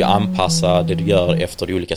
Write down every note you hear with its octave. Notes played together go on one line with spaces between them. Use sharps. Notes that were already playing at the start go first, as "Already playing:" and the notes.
Already playing: F#3
E3
E3